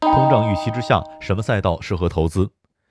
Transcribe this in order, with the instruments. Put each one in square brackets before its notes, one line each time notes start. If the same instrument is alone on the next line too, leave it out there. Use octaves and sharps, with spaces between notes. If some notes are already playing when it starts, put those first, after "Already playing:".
[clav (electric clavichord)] D#4 [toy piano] G5 B5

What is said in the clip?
通胀预期之下，什么赛道适合投资？